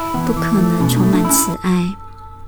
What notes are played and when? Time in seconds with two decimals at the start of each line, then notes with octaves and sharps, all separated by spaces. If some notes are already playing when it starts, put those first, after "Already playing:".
Already playing: E4
0.14 E3 B3
0.36 E3
0.58 A3
0.80 B2 C#4
0.97 D4
1.02 A3
1.13 D4
1.25 C#4 E4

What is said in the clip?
不可能充满慈爱，